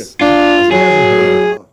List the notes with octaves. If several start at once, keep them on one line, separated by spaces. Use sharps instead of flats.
D4 F4
F#3 G#4